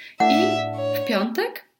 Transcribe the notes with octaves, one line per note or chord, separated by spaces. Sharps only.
A2 D4 E5 F#5
C#5